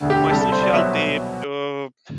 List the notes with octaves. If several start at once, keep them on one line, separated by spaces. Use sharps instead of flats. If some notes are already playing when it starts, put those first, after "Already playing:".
Already playing: E1 D2 D3
G4
C2 C3 G3 A4
A4
C5
D5
B2 F#3 E5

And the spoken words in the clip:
Mai sunt și alte uh,